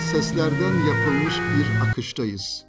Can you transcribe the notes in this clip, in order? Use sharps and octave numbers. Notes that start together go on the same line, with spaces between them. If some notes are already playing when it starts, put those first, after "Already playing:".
Already playing: E3 A#4
A3
C#3
F3 A#4
A2 B4
F3 A#4
F3 G#4
F3 F#4
A2
A2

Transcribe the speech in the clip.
seslerden yapılmış bir akıştayız.